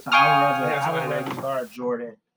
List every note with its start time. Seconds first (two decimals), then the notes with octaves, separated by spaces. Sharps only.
0.12 F5 G5 G#5 C#6 D#6 F6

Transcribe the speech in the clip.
So I would rather Yeah, I would rather start Jordan,